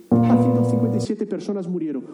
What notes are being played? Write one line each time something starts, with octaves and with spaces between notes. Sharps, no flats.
A#2
B3